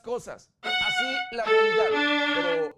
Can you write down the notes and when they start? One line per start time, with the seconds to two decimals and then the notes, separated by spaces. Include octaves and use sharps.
0.66 F#5
1.45 A4
1.93 D4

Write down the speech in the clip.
cosas, así la realidad. Pero